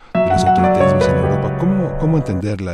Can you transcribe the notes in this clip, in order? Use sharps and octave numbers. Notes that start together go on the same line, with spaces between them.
F#3 E5
F#5
F#3
F#5
F#3
D5
C#2 C#5
C#2 B4
C#2 G4